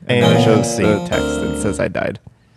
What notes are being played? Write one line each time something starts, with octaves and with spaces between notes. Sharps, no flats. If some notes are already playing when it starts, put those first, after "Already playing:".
E3 C#4 D#4 F4
C#3 B3
A#2
F3
D2 C4 A#4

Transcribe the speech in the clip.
And, then it shows the scene. text and says I died.